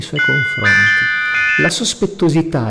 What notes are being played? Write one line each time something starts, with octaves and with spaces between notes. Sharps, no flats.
F#6 C7 F#7
D#6 F#6 G6 A6 C7 D7
F#7 G7
F#6 C7 D#7
E7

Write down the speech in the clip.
suoi confronti. La sospettosità